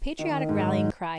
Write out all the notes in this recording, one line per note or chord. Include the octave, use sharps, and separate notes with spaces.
D#3
G#2